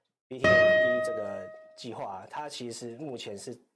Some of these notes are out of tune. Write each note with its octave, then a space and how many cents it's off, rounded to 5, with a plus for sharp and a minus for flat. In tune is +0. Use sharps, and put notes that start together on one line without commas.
D#5 +20